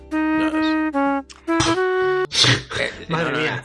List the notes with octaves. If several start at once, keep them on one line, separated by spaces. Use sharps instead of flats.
D#4
D#4
C#4
E4
E4
F#4